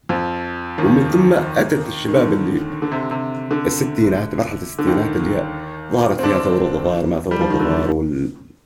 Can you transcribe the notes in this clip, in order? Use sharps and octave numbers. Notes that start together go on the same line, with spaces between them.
F2 F3
D#2 D#3
D#3
D3
D3
C3
C3
D3
D3
D#2 D#3
C4
D3 D4
G3
F3
D#3
D3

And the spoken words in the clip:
ومن ثم أتت الشباب اللي الستينات مرحلة الستينات اللي هي ظهرت فيها ثورة الظفار ما ثورة الظفار وال